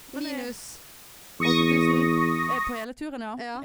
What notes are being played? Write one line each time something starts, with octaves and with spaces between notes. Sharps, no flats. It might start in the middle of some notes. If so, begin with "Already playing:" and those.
E2 C#6 D#6 A#6